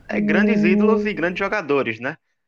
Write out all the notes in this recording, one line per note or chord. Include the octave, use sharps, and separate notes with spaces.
G#3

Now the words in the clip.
É grandes ídolos e grandes jogadores, né?